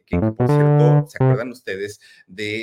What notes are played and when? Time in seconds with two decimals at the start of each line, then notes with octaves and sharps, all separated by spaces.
0.13 F2
0.22 A2
0.40 B2
0.49 D3
1.20 C3